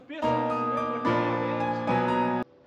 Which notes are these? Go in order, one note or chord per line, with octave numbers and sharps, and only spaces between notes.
B2 A#3 D#4 A#5
D#6
D6
A#2 F3 A#3 D4 B5
G#5
B2 F#3 B3 G#5
A#5